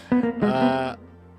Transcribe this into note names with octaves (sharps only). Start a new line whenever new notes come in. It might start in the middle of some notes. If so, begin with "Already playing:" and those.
B3
A#3
G#3
B3